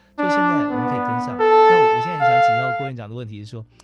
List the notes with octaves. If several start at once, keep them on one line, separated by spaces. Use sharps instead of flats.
D4
B3
A4
F5